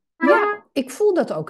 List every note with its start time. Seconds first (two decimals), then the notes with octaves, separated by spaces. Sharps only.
0.21 E4
0.26 D5
0.31 F4
0.36 G#4